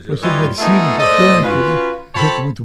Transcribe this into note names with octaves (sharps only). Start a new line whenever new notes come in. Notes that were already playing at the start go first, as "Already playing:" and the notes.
E3 G3 F4 A4 C#5 D#5
A3 B3 D#4 F4 G#4 A4
A4 C5 D5 D#5
C#4 F4 F#4 B4
F3 C4 A4 C#5 A5 B5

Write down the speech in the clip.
Professor de medicina importante, é, né? Gente muito